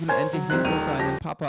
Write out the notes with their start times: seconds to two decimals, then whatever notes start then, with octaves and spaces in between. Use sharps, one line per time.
0.08 A#4 C5 C#5 G#5 G#6
0.33 F#3
0.50 C2 C3 D#3 C4 F#6
0.64 D#1 D#3 D#7 F7
0.99 D#1 F3 G4 A5 A#6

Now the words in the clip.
und endlich nimmt er seinen Papa